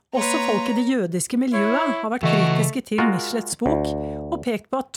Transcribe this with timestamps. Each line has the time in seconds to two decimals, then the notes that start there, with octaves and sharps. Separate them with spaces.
0.16 A#3 B4 C#5 A#5 C6
1.53 E4 C#5
2.23 C#3 E3 A3 F#4 D#5
2.98 G#3 F4 F#4 A#4
3.66 D2